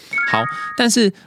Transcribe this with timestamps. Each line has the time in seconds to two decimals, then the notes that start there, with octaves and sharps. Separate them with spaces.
0.13 C#7
0.18 F6
0.23 G#6
0.28 A#6
0.33 D#6